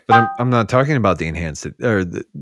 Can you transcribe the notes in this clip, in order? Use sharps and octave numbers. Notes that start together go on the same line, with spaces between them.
G5 C6 D#6 G6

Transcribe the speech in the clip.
But I'm I'm not talking about the enhanced or the